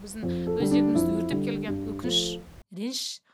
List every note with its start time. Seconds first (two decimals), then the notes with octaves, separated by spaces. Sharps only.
0.23 F2
0.47 A4
0.59 D3 G3
0.71 D4
0.95 F2 E4
1.31 D3 G3
1.68 G2
2.04 F3 A3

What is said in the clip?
біздің өзегімізді өртеп келген өкініш реніш